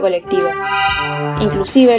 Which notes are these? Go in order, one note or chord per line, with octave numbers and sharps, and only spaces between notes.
G4
G5 B5 D#6 F6
D3